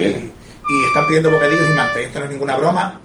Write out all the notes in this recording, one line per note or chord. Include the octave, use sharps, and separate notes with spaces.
D6
D5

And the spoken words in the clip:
Y, y están pidiendo bocadillos y manta. Y esto no es ninguna broma.